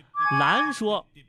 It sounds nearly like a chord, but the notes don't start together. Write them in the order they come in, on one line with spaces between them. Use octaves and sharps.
D6 G#6 C#6 G#5